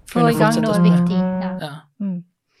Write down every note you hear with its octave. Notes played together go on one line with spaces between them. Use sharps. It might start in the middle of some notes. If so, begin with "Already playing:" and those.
D#3
F3
F#3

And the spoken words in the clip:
få i gang noe viktig. Ja. Ja, Mm.